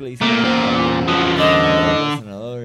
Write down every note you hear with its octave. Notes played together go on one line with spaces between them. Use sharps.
A#2 A3 A#3
E2 C#4 C5
F3 F#3
D3 D#5